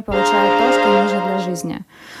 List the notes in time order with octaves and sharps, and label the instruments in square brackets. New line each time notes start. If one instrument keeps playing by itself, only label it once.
[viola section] D4 G#4 C5 F5 A#5